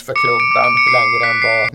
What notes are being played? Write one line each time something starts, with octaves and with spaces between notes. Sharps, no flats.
D6 C#7
D7
D6
D7
C#7
D6 C7
F#6 B6
C7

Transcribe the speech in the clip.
för klubben längre än vad